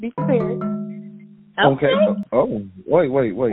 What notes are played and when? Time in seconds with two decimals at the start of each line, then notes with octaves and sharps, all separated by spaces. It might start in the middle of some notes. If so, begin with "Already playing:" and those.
0.18 D#3 G3
0.40 F#4 D#5
0.61 G#3
1.93 G3 G#3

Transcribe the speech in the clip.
Be prepared. Okay. Oh, wait, wait, wait.